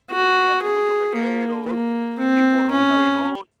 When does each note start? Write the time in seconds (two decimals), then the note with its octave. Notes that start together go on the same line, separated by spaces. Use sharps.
0.11 F#4
0.63 G#4
1.15 A#3
1.67 A#3
2.18 C4
2.71 C#4